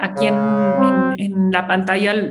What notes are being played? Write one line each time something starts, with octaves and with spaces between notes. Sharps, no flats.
C#3
C4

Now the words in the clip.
Aquí en, en la pantalla